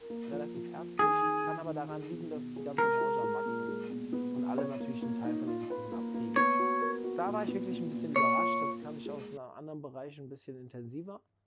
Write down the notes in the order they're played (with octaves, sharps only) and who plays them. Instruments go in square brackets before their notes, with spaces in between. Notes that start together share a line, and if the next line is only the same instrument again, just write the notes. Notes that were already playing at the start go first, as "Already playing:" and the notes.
Already playing: [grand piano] A#4
A#3
F3
F3
F3
[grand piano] D#3 [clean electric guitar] G#4
[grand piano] D#3
D#3
D#3
G#4
B2
B2
G#4
[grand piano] G#3 [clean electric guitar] A#4
[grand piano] G#3
G#3
A#2
G#3
B2
B3
B2
C#5
A#3
A#3
D#4
F4
B4
A#3
A#3
[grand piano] B3 [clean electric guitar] C#5
[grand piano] F#4
A#4
F#4
A#2
B3
A#2
A#2
[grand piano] A#3 [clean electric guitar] C#5
[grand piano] F4
F4
A#3
G#3